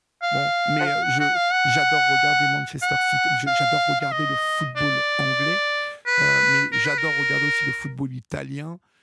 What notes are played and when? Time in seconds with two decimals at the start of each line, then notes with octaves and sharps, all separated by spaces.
0.22 F5
0.79 F#5
0.87 F5
1.04 F#5
1.20 F#5
1.36 F5
1.52 F#5
2.82 F#5
3.47 F5
4.00 F5
4.12 D#5
4.77 D5
6.07 B4
6.72 A#4
6.85 B4
6.98 A#4